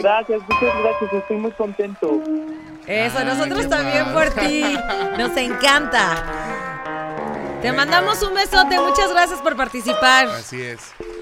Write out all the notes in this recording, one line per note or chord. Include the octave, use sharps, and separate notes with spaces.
C6 D#7
D5 B5 D6
D#4
C#4
C4
C#5
B3
F5
G4
F4
B3
E3
E3
D#3
C4
D#3
D2
C#2
F#3
C#4
C#5
D#5